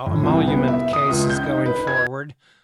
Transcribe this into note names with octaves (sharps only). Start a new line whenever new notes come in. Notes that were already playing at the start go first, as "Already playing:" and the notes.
A2
C2
B3
E5
D#6
C#2
G6
D#4
B4
G#6